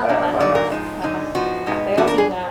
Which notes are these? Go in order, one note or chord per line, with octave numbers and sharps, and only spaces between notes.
B2 A#3 D4
D3 F#3 A#3 D#4 D5
A#4
F3 G#3 D#4
D3 G#3 D#4
F3 B3 D#4 F#4
B2 G#3 B3 D#4
F3 B3 D4 F#4
A#4
G#4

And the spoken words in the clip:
Panah. panah, Leo singa.